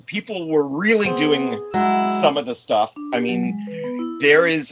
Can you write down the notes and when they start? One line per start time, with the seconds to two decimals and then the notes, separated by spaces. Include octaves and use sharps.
1.05 B3 C4 G#4 C5
1.74 F#3 G#3 E4 E6
2.96 D4
3.12 G4
3.29 F#3
3.43 G#3
3.67 B4
3.84 B3
3.99 E4
4.20 A#4
4.34 C#4